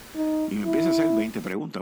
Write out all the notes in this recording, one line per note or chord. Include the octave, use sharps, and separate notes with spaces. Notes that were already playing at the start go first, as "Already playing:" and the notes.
D#4
E4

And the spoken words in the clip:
Y me empieza a hacer 20 preguntas.